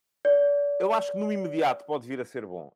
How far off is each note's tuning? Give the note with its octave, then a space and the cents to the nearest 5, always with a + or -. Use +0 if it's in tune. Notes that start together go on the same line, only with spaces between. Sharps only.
D5 -40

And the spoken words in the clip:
Eu acho que no imediato pode vir a ser bom.